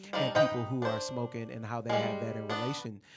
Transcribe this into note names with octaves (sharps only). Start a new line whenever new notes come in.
G3 D4 D#4
D#4 B4 D#5 G5
D4 C5
G3 G#3
B3 D4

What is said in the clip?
and people who are smoking and how they have that in relation.